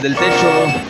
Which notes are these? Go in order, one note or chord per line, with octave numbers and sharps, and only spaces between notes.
C3 F3 A#4 D5 F#5 C#6 E7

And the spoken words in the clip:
del techo.